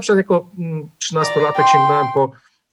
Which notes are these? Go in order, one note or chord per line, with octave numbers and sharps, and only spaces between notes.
D5 A#5
G5 C6